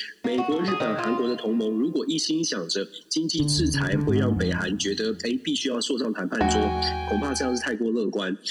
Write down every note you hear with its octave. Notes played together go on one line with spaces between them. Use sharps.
A#3
F#4
A3
G#4
D#3
F4
D3
D#2
C#3
D3
G#2
F2
D#2 F3 A3 F#4 G5 G#5